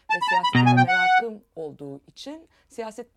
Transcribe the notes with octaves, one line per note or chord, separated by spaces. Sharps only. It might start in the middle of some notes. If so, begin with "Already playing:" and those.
A5
B5
A5
A#5
B5
B2 A#5
G#5
G5
F#5